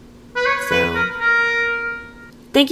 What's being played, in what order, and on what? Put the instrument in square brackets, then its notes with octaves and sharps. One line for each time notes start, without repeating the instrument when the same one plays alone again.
[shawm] B4
C#5
B4
A#4
A#4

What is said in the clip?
So, thank